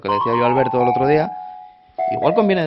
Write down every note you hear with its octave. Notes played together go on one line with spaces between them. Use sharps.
A#5 C6
B5 C#6
A#5 C6
G#5 A#5
G5 A5
F#5 G#5
E5 F#5
D#5 F5